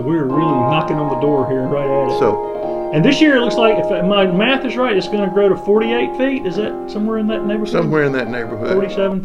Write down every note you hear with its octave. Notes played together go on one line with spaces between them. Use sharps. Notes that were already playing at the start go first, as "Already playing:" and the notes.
Already playing: A#3 D#4 A#4
F3 A#3 C#4 F4 C5
D#5
G5
A#5
A#3 D#4 G#5
F5
C5
A#4
A#3 F4 G#4
G#4
A#4
D#5
F5
A#3 F4 G5
F3 G#3 D#4
G3 A#3 F4
G3 C#4 F4 G#5
G3 C#4 F4
G3 C4 F4
G#3 C4 F4
G3 A#3 C#4 G5
F5
D#5
C#5
D#5
A#3 D#4 C#5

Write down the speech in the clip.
we're really knocking on the door here right at it. So, and this year it looks like, if my math is right, it's going to grow to 48 feet. Is that somewhere in that neighborhood? Somewhere in that neighborhood. 47,